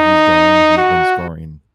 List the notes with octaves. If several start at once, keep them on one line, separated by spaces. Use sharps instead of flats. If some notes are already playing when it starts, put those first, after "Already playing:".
Already playing: D#4
F#4